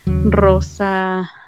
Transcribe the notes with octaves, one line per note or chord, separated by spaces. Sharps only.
D#2 C#3 F#3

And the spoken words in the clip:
rosa,